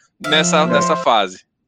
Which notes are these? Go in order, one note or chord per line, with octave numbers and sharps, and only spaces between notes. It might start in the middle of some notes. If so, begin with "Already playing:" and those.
F3 E5 F5
C5